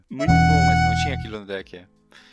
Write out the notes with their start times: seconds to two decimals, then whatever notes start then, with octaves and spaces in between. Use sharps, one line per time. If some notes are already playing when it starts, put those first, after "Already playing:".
0.19 E5
0.27 E1 E2 E3 C#4 F#5